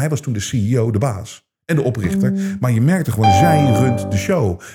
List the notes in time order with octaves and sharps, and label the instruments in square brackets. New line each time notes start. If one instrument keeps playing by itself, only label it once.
[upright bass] G3
[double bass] G1 [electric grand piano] G5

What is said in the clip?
Hij was toen de CEO, de baas en de oprichter. Maar je merkte gewoon, zij runt de show.